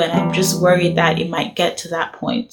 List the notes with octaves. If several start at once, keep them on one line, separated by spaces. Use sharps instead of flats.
E2 G3